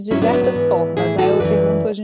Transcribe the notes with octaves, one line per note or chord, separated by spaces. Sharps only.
G#2 F#3 C#4 E4
B3 D4
E4
B3 D4
B3 D4
G#2 E3
A2 E3 E4 G#4
F#4 A4
F#2 E3 B4 D5